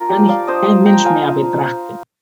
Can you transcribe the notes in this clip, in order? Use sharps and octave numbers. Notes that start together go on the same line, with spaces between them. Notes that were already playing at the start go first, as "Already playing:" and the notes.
Already playing: A#3 D4 F4 A#4
G4
F3
D5 F5
D4 C5 D#5
A#3
G5 A#5
F3 F5 G#5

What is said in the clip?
kann ich kein Mensch mehr betrachten